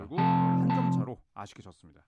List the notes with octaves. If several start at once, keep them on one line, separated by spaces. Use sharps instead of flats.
C3 F3 C4 A5
A5